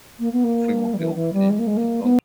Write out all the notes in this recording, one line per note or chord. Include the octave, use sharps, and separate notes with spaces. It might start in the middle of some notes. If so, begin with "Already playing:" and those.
A#3
B3
A#3
G3
E3
E3
G3
G#3
A#3
G#3
A#3
B3